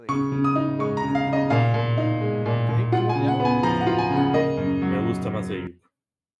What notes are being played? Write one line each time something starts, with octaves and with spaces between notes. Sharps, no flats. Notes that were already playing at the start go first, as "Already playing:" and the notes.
C#3 C#6
C#3
D#6
D#4
G#3 C#6
A#5
C#3
F5
C#3
D#5
A#2 F5
A#2
D#4
G#3
A#2
A#2
F4 F#5
G#5
C#3
F#5
B3
G#5
F3 A#5
F#5
F4
G#5
C#3
F#5
A#3 D#5
F#2
F#3